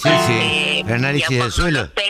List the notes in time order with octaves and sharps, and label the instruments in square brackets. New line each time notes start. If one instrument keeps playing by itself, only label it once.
[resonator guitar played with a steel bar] D#3 F#3 C#4 F4 A4 E5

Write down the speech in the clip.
Sí, sí, eh, análisis de suelo.